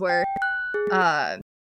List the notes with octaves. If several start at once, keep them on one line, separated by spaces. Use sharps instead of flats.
G5
F#6
G#4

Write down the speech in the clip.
were. Uh,